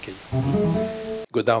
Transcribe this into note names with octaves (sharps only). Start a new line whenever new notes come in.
C3
C#3
G#3
E3
A3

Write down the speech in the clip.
cahiers. Hmm. Godard